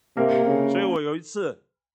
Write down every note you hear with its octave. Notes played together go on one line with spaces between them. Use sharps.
C3 A#3 A#4
C#3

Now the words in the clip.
所以我有一次，